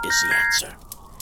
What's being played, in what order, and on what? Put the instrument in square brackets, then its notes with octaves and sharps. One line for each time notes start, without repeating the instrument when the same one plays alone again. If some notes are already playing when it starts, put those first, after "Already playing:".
Already playing: [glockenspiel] A#5 F6
G6 A#6
G#6 C7